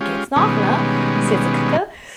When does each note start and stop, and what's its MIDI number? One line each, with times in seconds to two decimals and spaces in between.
0.01 0.24 56
0.01 0.24 61
0.01 0.24 65
0.01 0.24 67
0.36 1.77 47
0.36 1.77 51
0.36 1.77 55
0.36 1.77 56
0.36 1.77 59
0.36 1.77 61